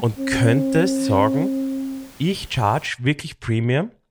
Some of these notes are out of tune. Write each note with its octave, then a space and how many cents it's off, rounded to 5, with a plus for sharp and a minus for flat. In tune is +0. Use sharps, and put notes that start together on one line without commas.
C4 +45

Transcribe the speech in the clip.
und könntest sagen, ich charge wirklich Premium,